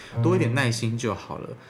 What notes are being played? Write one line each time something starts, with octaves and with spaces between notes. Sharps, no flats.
A#2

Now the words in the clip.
多一点耐心就好了。